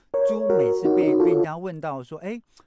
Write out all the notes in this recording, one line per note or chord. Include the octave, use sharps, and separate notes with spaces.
A#4 C#5
F#4 A#4
D#4 F#4
D#4 F#4
F4 A4